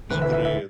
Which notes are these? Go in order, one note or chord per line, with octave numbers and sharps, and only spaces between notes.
E1 D2 D3 B4
E5
E5
E5